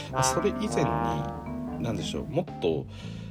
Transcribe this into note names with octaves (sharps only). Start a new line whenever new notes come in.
D#2 C3
B3
A#2 D#3
G#3
D#2
B3
D#3
G#3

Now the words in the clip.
あ、それ以前に何でしょうもっと